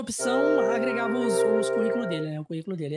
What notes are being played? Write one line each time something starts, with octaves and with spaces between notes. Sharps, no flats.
C3 A#4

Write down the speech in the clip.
opção agregava os, os currículos dele, né? O currículo dele.